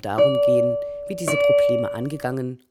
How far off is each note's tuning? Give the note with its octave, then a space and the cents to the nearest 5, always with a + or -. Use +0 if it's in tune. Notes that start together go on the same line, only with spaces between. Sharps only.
D5 -25
D5 -30